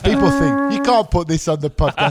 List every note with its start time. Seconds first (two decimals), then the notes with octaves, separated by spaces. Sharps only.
0.10 C#4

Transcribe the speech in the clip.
People think you can't put this on the podcast.